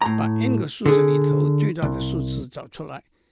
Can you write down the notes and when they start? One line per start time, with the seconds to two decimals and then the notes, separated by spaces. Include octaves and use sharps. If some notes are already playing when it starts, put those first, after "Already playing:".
0.02 A2 A#5
0.86 D3 G#4
1.82 C2